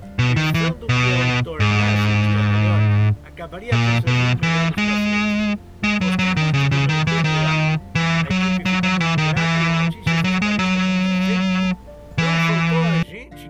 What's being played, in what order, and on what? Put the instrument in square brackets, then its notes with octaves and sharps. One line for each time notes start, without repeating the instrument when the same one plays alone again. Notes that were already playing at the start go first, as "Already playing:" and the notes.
[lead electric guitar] B2
D#3
E3
B2
G#2
A#2
B2
E3
G#3
G#3
F#3
F#3
D#3
C#3
C#3
D#3
E3
D#3
E3
F#3
F#3
F#3
E3
D#3
E3
E3
F#3
G#3
F#3
E3